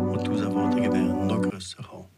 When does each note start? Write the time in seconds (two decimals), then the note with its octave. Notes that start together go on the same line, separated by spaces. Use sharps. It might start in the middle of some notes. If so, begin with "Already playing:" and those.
Already playing: G2 F#3 B3 D4
0.55 G2 F#3 B3 D4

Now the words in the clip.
Und die Herausforderungen werden noch grösser kommen.